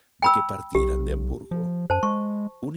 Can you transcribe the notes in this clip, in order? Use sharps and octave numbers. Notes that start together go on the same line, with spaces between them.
G5 B5 E6
B1 G4
F3
F#2 C5 A5
G#3 C#6